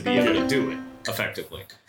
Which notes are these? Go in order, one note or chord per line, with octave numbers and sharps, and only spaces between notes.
B3
D4
E4
C4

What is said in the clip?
be able Yeah. to do it effectively.